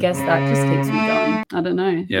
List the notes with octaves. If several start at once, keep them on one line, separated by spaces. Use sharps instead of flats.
C#3
A3